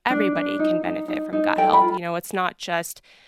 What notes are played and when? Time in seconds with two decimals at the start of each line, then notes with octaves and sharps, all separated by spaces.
0.10 D4
0.35 D4
0.59 D#4
0.84 D#4
1.08 D#4
1.33 D#4
1.57 A4 G5
1.73 B5
1.81 F4